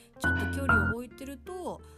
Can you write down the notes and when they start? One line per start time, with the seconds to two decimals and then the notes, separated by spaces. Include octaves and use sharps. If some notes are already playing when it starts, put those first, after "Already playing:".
0.23 F2 F#6
0.69 F1 F6